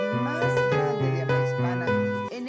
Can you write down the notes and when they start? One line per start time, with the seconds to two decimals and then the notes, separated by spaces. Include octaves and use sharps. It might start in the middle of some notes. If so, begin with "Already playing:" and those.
Already playing: B4 D5
0.12 B2
0.42 C3 B4
0.57 B4
0.71 D3 G#4
1.00 C3
1.29 C3 B4
1.58 B2
1.87 G#2 B4